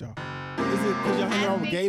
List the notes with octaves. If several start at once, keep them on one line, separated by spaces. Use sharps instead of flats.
F#1
F#2 C3 G#3 A#3
A#2 B3 D4 G4
A#2 G#3